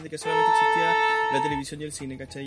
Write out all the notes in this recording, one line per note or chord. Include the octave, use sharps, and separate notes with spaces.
A4 A#5